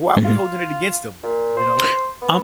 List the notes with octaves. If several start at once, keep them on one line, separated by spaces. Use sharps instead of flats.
F4
A#2
C5
B3